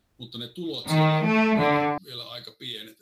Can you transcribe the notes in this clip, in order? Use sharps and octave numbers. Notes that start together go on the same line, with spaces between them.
D#3
A3
D3